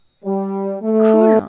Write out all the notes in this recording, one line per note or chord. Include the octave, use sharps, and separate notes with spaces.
G3
A3